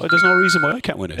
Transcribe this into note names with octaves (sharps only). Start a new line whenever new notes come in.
F6
C#7
F#6